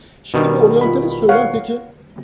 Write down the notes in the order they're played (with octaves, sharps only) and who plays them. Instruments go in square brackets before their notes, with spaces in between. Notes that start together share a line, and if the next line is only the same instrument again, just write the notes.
[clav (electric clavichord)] B2 D#3 G3
[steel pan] F4 B5
B5
C#5 F5 F#5